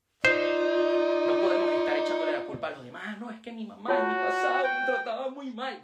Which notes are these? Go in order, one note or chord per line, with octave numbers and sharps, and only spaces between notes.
D#4 F4 C5 D5
F4 F#4 C#5 A5
G5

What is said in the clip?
No podemos estar echándole la culpa a los demás. No, es que mi mamá en mi pasado me trataba muy mal.